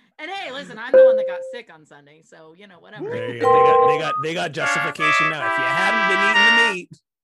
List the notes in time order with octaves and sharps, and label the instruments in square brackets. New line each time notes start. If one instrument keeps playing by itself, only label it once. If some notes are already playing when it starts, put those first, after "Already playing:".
[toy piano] C5
[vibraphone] A#4 B4 G5 C6
D#6
[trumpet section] C#4 D4 C#5 F5
C#5 D#5 E5 D6
E4 G4
A3 D4 A#4 A#5